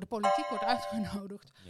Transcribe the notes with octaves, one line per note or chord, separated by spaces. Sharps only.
D5 F5 G5 C6